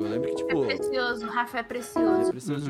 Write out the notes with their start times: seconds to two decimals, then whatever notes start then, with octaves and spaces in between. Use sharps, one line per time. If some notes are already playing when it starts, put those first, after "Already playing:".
Already playing: E4
0.12 B4
0.22 G#4
0.36 B4
0.50 G#4
0.79 G#4
1.96 E4
2.07 F#4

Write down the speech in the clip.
Eu lembro que, É tipo. precioso, o Rafa é Ele é precioso. precioso Uhum.